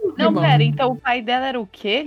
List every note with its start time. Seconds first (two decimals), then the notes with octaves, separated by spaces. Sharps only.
0.17 G3
0.27 D#4
0.37 D3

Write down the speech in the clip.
não, pera, então o pai dela era o quê?